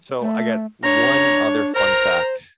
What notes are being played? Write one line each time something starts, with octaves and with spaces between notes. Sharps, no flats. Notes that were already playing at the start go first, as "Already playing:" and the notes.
A3
D4 C#5 A#5
A#4 C5 A#5